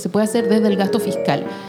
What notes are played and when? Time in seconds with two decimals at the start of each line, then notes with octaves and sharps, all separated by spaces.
0.25 F#3 A4
0.39 A2 A#4
0.55 A#3 B4
0.69 C#4 A4
0.85 F#3 G#4
1.01 A2
1.07 C#5
1.15 A#3 D5
1.30 C#4 G5
1.46 G3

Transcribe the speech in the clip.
se puede hacer desde el gasto fiscal.